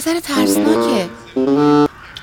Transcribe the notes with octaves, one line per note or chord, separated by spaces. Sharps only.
G#2
G2
G#2
A2
A#2
C3
C#3
D3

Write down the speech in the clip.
ذره ترسناکه.